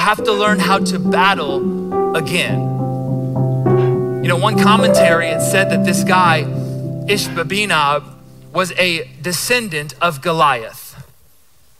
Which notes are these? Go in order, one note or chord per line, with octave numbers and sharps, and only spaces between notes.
C4 B4
F#3
A4
F#3
F#3 G4
C4
F#4
F#3
C4 G4
C4
C3
C4
C3
C3
C3 F#4
C3
C3
G3 G4
E3 C5
D5
E5
E3
C3
G3
E3
C3
C3
E3
C4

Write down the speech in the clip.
have to learn how to battle again. You know, one commentary, it said that this guy, Ishbabinab, was a descendant of Goliath.